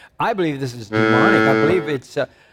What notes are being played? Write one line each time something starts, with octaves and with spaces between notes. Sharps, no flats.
A2